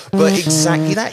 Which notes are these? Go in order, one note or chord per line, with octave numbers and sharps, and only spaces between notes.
G3
D#3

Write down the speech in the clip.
but exactly that.